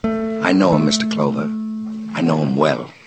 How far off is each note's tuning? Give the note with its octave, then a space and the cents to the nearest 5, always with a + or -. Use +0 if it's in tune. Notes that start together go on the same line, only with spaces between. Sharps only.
A3 +15
A3 -15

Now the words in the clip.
I know him, Mr. Clover. I know him well.